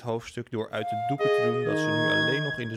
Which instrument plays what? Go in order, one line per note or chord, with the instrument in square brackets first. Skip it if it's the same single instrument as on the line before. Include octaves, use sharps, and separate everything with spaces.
[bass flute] F5
[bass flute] G#4 [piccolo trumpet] D#5
[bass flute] D#3 [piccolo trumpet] G#6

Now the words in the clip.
hoofdstuk door uit de doeken te doen dat ze nu alleen nog in de